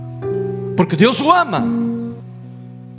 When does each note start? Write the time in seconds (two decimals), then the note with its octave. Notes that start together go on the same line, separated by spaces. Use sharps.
0.22 G4
1.58 A#3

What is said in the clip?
porque Deus o ama.